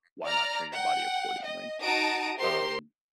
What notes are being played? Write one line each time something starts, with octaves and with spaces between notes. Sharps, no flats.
D5 A#5 F6
F#5 G5
D#5
D#4 F#4 A5 A#5 D#6 D7
G4 A#4 C5 C6